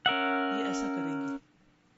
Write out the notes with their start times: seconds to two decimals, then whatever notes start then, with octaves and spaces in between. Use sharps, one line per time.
0.06 C#4 A#4 E5 F#5